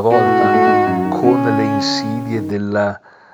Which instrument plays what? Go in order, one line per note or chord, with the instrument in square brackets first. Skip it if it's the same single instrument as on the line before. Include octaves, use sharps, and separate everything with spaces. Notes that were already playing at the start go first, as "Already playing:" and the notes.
[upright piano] B2 B3 [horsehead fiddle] F#4
[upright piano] A2 A3
G#2 G#3
A2 A3
G#2 G#3
F#2 F#3
D#3
[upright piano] C#3 [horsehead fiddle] C#4
[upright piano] D#3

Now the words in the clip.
volta con le insidie della